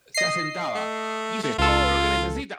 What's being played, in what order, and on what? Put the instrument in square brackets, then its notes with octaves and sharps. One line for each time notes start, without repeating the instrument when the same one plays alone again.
[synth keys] D#5 C7
[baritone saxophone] A3
A3
[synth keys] C#2 A4 [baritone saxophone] F4